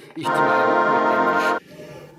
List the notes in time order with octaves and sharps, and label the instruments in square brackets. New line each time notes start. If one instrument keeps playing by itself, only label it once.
[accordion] A3 C4 D#4 F4 A#4